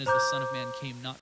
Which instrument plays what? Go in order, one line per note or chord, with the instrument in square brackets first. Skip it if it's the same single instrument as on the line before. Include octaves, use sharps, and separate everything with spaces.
[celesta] C5 A#5 D6 G6